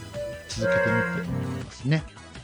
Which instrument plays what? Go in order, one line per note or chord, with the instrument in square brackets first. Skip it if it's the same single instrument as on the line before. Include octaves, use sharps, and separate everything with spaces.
[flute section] D5
[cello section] F3 [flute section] A#4 C5 C#5
[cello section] G2 C3 A#3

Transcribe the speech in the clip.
続けてみてますね。